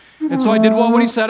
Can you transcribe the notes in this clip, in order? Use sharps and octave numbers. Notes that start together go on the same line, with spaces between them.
D#4
C#4
C4
G#3
A3
A#3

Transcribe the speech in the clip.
And so I did what he said.